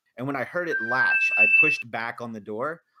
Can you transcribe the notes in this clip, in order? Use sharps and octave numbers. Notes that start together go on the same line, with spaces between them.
G6
E7